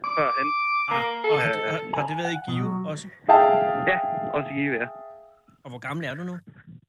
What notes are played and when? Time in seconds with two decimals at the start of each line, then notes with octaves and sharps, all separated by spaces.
0.04 D6
0.91 A#3
1.24 A4
1.93 G#5
2.25 F#5
2.48 B2
2.62 F#3
3.28 G#4 E5 F5 G5 A5